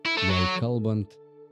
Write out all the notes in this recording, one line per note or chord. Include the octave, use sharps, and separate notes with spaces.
E4
A3
F#3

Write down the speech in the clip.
jai kalbant